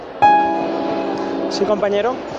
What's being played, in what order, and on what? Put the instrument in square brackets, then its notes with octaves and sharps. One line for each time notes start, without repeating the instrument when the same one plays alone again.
[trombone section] G3 C#4 E4 [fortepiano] G#5